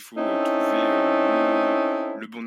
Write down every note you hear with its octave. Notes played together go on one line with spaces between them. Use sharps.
C4 C#4 D#4 E4 A4